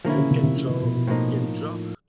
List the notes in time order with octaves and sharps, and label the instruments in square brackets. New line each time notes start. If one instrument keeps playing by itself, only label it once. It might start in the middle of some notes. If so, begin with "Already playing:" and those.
[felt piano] D3 [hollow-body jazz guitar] F3 A#3 C#4 E4
[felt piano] C#3
C3
C3
C#3
C3
B2
B2
[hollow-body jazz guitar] A2 F3 A#3 D#4